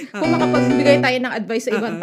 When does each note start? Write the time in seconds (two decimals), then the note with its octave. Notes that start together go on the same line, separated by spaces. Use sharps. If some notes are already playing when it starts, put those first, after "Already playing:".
0.24 B2 E4 G4
0.39 B2 F#4 A4
0.55 B2 G4 B4
0.70 B2 F#4 A4
0.85 B2 F#4 A4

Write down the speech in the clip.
Kung Oo. makapagbigay tayo ng advice sa ibang Oo.